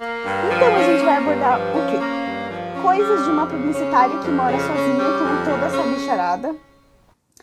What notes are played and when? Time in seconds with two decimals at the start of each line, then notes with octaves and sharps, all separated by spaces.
0.02 A#3
0.26 G2
0.51 F3
0.77 C#4
1.01 A#3
1.26 G2
1.50 F3
1.76 C#4
2.01 A#3
2.25 G2
2.50 F3
2.75 C#4
3.00 G3
3.25 F2
3.50 C#3
3.75 C#4
3.99 G3
4.24 F2
4.49 C#3
4.75 C#4
4.99 G3
5.24 F2
5.48 C#3
5.73 C#4